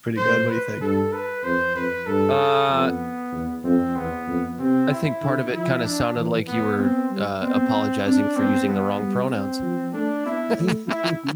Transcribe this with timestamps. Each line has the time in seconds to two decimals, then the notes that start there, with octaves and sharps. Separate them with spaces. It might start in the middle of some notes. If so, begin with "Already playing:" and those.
0.17 A2 C5
0.49 B4
0.81 G2 A4
1.13 B4
1.44 F2 C5
1.75 F2 B4
2.07 G2 A4
2.70 F2 B3
3.32 E2
3.64 F2 C4
3.95 E2 B3
4.27 F2
4.59 C3 C4
4.91 E4
5.22 D3
5.53 F3 E4
5.85 D4
6.16 E3
6.48 B3
6.79 B3 C4
7.10 G3
7.42 B3 C4
8.05 C4 D4
8.36 B3 C4
8.67 G3 B3
9.00 G3
9.31 C4
9.63 F3
9.93 A3 D4
10.25 B3 E4
10.57 A3
10.89 E4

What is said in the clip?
pretty good. What do you think? Uh, I think part of it kind of sounded like you were uh, apologizing for using the wrong pronouns.